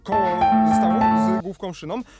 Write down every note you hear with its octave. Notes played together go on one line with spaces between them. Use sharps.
A2 A5
A2
G5
A3
D4 G5
A2
A5
A2